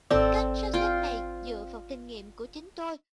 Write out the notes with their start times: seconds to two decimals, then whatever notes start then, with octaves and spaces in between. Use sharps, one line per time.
0.10 G#1 C4 A4 D5
0.74 F4 G5